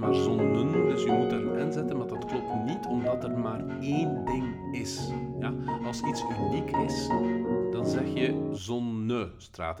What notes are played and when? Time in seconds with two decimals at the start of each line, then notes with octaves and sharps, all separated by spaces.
0.02 F#2 C#3 G#3 F#4
0.38 F#2 C#3 G#3 G#4
0.73 A#2 F#3 A#3 G#4
0.91 G#4
1.09 A#2 F#3 A#3 F#5
1.45 A#2 F#3 A#3
1.79 A#2 F#3 A#3
2.15 A#2 G#3 G#5
2.32 G#5
2.50 A#2 G#3 F#5
2.68 G#5
2.85 E2 B2 F#3 F#5
3.04 D#5
3.20 E2 B2 F#3 E5
3.56 F#2 C#3 F#3 A#3
3.92 F#2 C#3 F#3 A#3 F#5
4.03 F#5
4.16 G#5
4.27 F#2 C#3 F#3 A#5
4.63 F#2 C#3 F#3
4.97 C#2 B2 F#3 A#3 G#5
5.33 C#2 B2 F#3 A#3
5.68 A#2 A#3 A#5
6.03 A#2 A#3 A#5
6.13 G#5
6.21 A#5
6.31 G#5
6.39 D#2 C#3 G#3
6.74 D#2 C#3 G#3 A#5
7.10 A#2 F#3 A#3 A#5
7.44 A#2 F#3 A#3
7.80 F#2 D#3 G#3
8.16 F#2 D#3 G#3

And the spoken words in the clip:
maar zonnen, dus je moet daar een N zetten, maar dat klopt niet, omdat er maar één ding is. Ja? Als iets uniek is, dan zeg je zonnestraat